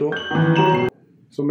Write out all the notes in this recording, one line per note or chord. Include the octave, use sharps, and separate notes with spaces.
G6 F#7
D#3 E3
F#3 A#5 E7 F#7
B2 C7